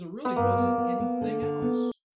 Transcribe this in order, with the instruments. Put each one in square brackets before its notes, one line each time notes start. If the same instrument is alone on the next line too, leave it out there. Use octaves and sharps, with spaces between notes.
[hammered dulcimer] B3
[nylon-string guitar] G2 [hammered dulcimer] A#3
[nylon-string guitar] B3
B3
B3
D3
D3
B3